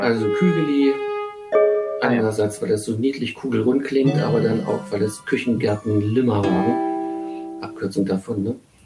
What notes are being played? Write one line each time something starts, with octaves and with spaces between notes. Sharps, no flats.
G#4
G#4
G#4 C#5 D#5
D3 D#3 E4 A4 C#5 F#5
G3 C5 A6 B6 F#7
B5 D6 F6
C#6 D6 A6
G3 E4